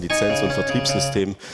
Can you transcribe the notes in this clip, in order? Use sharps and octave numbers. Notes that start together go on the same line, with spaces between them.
D#4 G#5 C#6
C#3
C#4
C#3
C#3